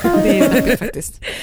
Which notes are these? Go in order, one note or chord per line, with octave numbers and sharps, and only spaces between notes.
F4
D#4
C#4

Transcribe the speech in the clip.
det är deppigt faktiskt.